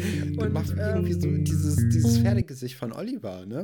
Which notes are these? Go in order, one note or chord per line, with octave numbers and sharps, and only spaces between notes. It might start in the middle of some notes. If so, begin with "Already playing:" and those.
Already playing: F#2 F3
D3
F#2
F#2
F3
D3
F#2
A#2
A#3